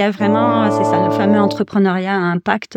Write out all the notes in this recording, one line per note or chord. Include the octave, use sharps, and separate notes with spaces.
A2 D4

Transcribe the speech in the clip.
a vraiment c'est ça le fameux entrepreneuriat impact